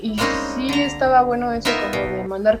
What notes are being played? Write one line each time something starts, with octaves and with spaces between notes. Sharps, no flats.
G3 G#3 A#3 C4 C#4 D#4
D3 A#5
B3 D#4 F4 A#4 E5 G#5
B2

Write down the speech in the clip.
y sí estaba bueno eso como de mandar